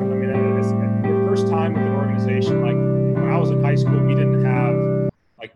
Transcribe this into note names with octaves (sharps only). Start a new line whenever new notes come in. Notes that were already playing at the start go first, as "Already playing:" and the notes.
Already playing: A2 G3 C4 G4
A2 G3 C4 G4
A2 G3 C4 G4
A2 G3 C4 G4
C2 C3 E3 G3 D4
C2 C3 E3 G3 D4
C2 C3 E3 G3 D4
C2 C3 E3 G3 D4